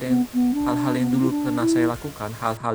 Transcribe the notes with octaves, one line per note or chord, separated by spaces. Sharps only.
B3
B3
D4
B3
E4
D4
E4